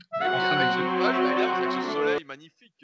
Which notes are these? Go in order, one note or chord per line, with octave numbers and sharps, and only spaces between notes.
E5
F#3 C4 F#4 F#5
E5
D5
F#5
E5
D3 A3 D4 A4 D5 E5
E5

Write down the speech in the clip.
Et eh oui, avec ce, bah oui, bah évidemment, c'est avec ce soleil magnifique.